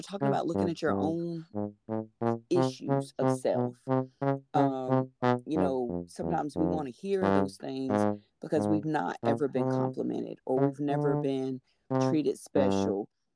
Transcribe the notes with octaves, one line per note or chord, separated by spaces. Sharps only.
C#3
G2
G2
G#2
A2
A#2
C3
C#3
C3
B2
C3
C#3
C#3
C3
B2
F#2
F2
E2
F2
G2
G#2
G#2
A#2
C3
C#3
D3
C3
G2